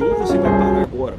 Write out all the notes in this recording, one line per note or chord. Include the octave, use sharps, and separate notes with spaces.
A#4
G#4
F#4
C2 C#4 F4
C2 G#4 C5
F#3